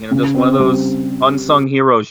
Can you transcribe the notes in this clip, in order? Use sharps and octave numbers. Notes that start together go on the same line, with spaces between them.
C#3
C4
G3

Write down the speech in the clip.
You know, just one of those unsung heroes.